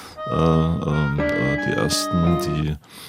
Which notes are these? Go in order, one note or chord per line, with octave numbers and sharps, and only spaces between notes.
D#5
A#4
G3 D4 E4
G#5
D#5
C#2 F#2 F4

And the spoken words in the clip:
Äh, ähm, äh, die ersten, die